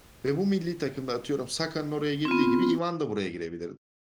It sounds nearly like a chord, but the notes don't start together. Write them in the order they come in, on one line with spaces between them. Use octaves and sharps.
C4 F4 B3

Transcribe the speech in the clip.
Ve bu milli takımda atıyorum Saka'nın oraya girdiği gibi Ivan da buraya girebilirdi.